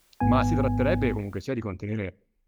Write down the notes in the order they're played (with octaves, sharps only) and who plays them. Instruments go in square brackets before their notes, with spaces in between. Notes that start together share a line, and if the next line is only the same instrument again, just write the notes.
[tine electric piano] G#1 G#2 B3 G#5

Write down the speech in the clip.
Ma si tratterebbe comunque sia di contenere